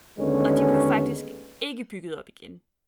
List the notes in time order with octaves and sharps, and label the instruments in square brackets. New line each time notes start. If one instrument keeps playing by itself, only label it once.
[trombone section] D#2 D3 G#3 B3 C#4